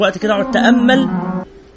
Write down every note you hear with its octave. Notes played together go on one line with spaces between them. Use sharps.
C#4
C4
A#3
G#3
F3
F#3
F3
F#3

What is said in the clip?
وقت كده اقعد تأمل